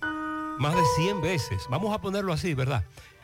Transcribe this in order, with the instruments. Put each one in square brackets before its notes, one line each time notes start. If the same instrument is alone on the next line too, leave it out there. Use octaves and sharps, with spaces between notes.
[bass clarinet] D#4 [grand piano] F#6
[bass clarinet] A#4 [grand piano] B4